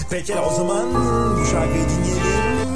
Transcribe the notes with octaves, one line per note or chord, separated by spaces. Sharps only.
F3 B4 D#5
C2 A#2 G#4 D6
C3 D4 C#7
G4 A4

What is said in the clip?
Peki o zaman bu şarkıyı dinleyelim.